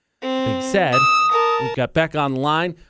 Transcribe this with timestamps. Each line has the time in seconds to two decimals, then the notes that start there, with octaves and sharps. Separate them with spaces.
0.22 C4
0.92 D#6 E6
1.32 A#4 A5